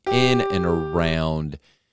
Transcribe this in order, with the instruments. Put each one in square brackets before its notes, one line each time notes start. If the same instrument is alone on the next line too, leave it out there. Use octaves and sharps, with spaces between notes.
[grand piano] G4